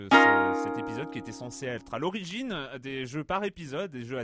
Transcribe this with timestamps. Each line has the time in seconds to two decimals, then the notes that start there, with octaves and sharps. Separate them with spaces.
0.11 C#4 D#4 F4 A#4